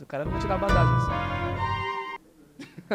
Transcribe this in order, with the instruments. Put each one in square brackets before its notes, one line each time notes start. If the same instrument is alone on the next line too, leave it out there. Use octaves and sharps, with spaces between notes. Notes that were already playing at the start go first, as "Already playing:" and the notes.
[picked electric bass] G1 C2 [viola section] D#4 E4
[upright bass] C2 B2 [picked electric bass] G#2 D#3 F3 [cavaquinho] B4 D5 D6
[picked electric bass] F1 [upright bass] G2 [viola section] C#4 D#4 F4
[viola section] G4 A#5 C6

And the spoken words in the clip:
O cara não vou te dar badá, Gerson.